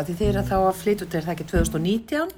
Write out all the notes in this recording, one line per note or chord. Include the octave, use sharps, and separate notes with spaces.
B1 B2
E3
D#3 A3